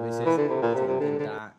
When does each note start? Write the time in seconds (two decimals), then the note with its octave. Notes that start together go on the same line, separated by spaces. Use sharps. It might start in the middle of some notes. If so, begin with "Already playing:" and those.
Already playing: A#2
0.25 E3
0.37 D3
0.49 C3
0.62 A#2
0.74 C3
0.87 C3
1.00 D3
1.19 D3